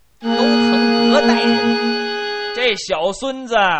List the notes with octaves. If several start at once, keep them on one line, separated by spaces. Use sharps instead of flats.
A#3 G#4 F#6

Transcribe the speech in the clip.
都疼隔代人。这小孙子